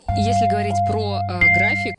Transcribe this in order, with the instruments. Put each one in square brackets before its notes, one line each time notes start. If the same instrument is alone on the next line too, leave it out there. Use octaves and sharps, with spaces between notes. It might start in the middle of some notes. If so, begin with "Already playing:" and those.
[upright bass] G2 [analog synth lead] F5
[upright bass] G2 [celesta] C7